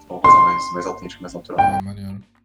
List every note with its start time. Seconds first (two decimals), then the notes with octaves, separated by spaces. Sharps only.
0.24 C6
1.58 G5